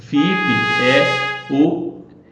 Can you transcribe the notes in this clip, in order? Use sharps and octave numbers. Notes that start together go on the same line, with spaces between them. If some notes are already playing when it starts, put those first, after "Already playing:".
G#4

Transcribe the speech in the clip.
FIIP é o